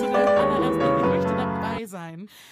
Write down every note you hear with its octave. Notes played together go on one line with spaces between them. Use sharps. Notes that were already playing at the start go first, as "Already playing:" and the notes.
Already playing: G#3 B3 G5
G#3 D5
D5
D#2 C#5
E3
C#3 C#5
F#2 B4
A3